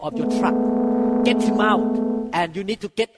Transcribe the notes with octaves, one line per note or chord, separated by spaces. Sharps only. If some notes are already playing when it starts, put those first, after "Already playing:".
G#3 A3 B3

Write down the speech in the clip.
of your truck. Get him out. And you need to get